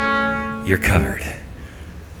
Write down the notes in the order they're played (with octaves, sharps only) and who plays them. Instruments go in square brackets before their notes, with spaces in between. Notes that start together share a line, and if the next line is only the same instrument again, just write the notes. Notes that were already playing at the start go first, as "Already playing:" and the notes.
Already playing: [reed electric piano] A3 [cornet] C#4
[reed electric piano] G3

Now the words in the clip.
You're covered.